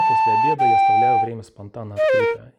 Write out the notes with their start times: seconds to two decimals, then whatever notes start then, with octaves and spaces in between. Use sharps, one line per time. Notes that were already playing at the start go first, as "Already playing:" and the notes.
Already playing: A5
0.59 G5
1.97 D#5
2.09 C5
2.20 A#4